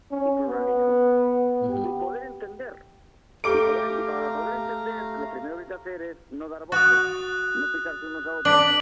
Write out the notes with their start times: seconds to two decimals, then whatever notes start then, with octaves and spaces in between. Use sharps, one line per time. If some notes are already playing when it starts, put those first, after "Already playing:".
0.11 C#4
0.47 B3
1.69 G4
3.44 A3 G4 A4 F5 A#5 D6 D7
6.72 F#4 D#6 F#6 A6
8.45 D4 B6 D7 F#7